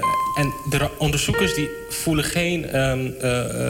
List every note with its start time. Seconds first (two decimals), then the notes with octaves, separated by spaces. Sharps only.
0.03 C6
1.33 A#4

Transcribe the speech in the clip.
en de onderzoekers die voelen geen um,